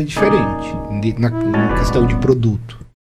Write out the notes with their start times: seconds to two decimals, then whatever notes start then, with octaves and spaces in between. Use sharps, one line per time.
0.16 F1 C#3 A#3 D#4 G#4 D5
1.30 E4
1.54 G#3 C#4 F#4 C#5 A5
1.69 E1 C#2 G#2 B2 E3 B4 D5
1.89 F1 C2 C#3 B3